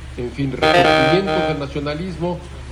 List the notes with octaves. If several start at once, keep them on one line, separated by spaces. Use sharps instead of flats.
D#3
F3
D#3
D#3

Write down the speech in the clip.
en fin, resurgimientos del nacionalismo,